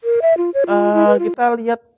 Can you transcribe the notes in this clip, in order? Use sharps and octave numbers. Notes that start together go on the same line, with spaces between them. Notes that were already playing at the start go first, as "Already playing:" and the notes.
A#4
E5
F4
C#5
F4
E4
B4
F4